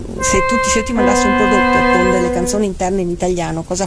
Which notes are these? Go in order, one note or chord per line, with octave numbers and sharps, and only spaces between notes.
C5
B3 C5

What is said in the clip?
se, tu se io ti mandassi un prodotto con delle canzoni interne in italiano, cosa